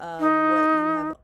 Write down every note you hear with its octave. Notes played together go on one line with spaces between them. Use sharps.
D#4